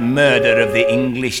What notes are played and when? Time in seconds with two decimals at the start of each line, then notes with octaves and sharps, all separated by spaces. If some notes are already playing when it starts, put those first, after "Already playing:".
0.24 G4 G#4 C#5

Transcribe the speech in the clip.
murder of the English